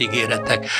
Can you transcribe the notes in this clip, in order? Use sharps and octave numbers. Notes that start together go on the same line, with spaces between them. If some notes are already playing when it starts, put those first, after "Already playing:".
C#3 A3 C4 A4
C#5
D#5
C#5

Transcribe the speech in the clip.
ígéretek